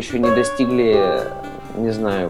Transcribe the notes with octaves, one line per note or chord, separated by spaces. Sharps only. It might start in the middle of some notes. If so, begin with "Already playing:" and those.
C#5
G4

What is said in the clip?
еще не достигли, э, не знаю,